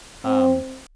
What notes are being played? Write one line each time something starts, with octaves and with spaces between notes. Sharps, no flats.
C4